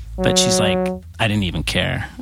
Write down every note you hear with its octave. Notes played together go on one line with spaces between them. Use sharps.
F#3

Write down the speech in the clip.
But she's like, I didn't even care.